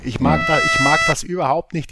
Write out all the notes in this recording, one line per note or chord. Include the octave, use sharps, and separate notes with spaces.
E5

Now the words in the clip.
Ich mag Ja. da, ich mag das überhaupt nicht.